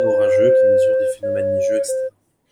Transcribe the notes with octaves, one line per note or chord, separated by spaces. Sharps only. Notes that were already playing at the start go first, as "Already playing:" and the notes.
Already playing: C5
C#5
C5